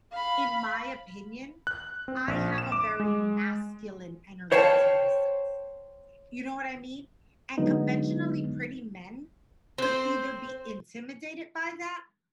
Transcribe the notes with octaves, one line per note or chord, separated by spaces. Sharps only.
F5 B5
F#6
C4
A#1
E7
D6
G#3
C5 C#5 F5 G5 A5
D3 F#3 G#3 B3 D#4
C4 C5